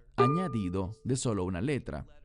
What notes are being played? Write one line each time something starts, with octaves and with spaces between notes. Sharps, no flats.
A4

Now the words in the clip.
añadido de solo una letra,